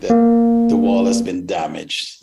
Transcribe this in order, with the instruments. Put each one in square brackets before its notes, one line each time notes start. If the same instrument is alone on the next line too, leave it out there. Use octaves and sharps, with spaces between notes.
[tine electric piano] A#3